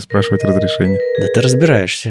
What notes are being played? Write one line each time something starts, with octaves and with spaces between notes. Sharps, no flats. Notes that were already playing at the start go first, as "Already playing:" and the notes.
A#4
D#5
B4
A#4
G#4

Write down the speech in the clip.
спрашивать разрешения. Да ты разбираешься,